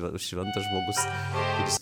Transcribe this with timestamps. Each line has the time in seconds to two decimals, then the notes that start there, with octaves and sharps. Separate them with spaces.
0.43 F#5
0.97 G2 C#3 G4 G5
1.32 A3 G4 G#4 C5 D#5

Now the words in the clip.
šventas žmogus, kuris